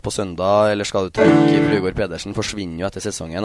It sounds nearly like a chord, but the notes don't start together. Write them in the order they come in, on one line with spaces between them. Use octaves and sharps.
A3 D4 E3 D3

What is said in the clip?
på søndag, eller skal du tenke Frugård Pedersen forsvinner jo etter sesongen.